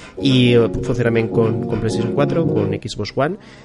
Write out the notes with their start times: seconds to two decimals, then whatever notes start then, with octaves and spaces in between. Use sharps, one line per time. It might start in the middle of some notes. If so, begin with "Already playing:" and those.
0.17 G#3 C#4 F#4 A#4
0.45 F#3 C#4 F4
0.74 C3 F#3 C4 F#4 A#4
1.02 G#3 C4 F#4 A#4
1.31 C#3 F#3 A#3 C#4 F4
1.59 A#2 F3 A#3
1.87 F3 G#3 C#4 F#4 A#4
2.16 C#3 F3 G#3 C4
2.44 D#3 F#3 C4 F#4 A#4